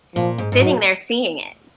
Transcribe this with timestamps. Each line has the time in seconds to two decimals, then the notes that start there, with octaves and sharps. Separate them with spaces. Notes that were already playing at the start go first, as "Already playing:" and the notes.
0.16 A#2 F3
0.38 G#2
0.52 G#2
0.60 A#2 F#3